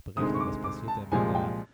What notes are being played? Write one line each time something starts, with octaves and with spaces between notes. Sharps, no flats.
D2 C3 D#3 G#3 D#6
C#6
D6
D6
A5
C2 A#2 F3 G#3 G#5
G5